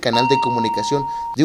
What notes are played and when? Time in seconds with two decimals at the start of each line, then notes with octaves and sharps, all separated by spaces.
0.13 A#5